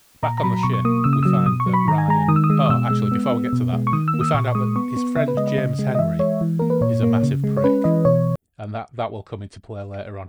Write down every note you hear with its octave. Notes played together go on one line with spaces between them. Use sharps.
A#2 A#5
A#5
F#3 B5
B2 C#6
C#6
A#3 D#6
C#3 E6
D#6
F#3 E6
B2 D#6
C#6
F#3
B5
D#3 A#5
G#5
G#3 A#5
D#3 D#6
E6
D#6
G#3
D#6
B2 E6
G#3
B3
B3
B2
G#3
C#6
D#3 D#6
E6
A#3
D#6
A#2 C#6
G#3 D#6
B3 C#6
B3
C#3 E5
B4
G#3 D#5
D#5
C#3 D#5
G#3
D#5
E3 E5
G#3 C#5
E3
A#3 A#4
B4
A#2 C#5
A#3
C#3
G#3
C#5
C#4 B4
E3 D#5
B2 C#5